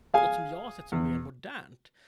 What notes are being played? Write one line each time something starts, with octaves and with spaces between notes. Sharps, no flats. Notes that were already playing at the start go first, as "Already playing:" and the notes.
G#4 F5 G#5
E2